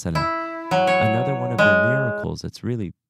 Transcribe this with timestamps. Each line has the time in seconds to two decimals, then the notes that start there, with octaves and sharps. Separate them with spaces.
0.15 E4
0.71 F#3
0.87 C#5
1.58 G#3